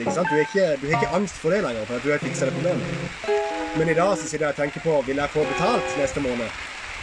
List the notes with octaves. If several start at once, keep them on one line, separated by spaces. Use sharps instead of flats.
D#3 F#3 G3 A3 C#4
A5 G6
C#3 D5 F5 A#5
C#3 E3 F3
G#4 E5
D#4 B4
F5
C4 F#4 G#5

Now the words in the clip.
ikke sant? Du, har ikke, ikke angst for det lenger, for at du har fiksa det problemet. Men i dag så sitter jeg og tenker på vil jeg få betalt neste måned.